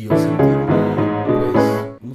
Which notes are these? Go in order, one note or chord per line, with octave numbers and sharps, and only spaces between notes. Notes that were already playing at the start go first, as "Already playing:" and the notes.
A2 E3 A3 D4
C#2 C#3 G#3 C#4 G#4
G#1 G#2 E3 G#3 B3
A1 G#2 G#3
B2 G#3 D4
A2 G#3 C#4 G#4 B4